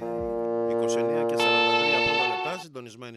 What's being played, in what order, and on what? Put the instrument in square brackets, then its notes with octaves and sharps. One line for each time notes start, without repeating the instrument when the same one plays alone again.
[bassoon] A#2
[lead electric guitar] A4
[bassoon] F#4